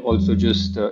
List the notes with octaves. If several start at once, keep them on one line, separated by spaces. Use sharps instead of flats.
F2 G3